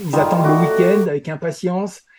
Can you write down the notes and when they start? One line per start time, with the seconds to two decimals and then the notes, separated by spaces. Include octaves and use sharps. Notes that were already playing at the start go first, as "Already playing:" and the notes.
0.13 D#3 G3 D#4 F4
0.43 A3 F#4 D6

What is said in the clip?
Ils attendent le week-end avec impatience,